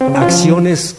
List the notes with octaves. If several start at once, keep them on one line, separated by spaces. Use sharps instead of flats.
C4
C#3
C#4
F4
F3